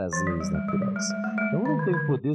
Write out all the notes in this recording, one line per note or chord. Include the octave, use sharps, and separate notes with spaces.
E3
F#3
G3
G#3
G3
F#3
G#3
G#3
A3
G#3
D#3
D3
D3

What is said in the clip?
as leis naturais. Então eu não tenho poder